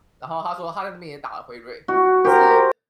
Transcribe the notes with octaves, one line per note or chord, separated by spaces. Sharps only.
F#4
G4 A#4 C5